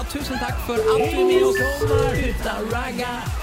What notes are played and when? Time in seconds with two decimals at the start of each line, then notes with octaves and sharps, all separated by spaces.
0.76 A4
1.00 F#5
1.17 F#4
1.35 G4
1.55 A6
1.81 A4
1.94 B4
2.14 B6